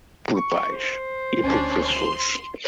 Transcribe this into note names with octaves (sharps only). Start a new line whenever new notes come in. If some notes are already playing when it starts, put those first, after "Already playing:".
C#6
C5
D2 C#4 D4
C6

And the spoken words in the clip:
por pais e por professores.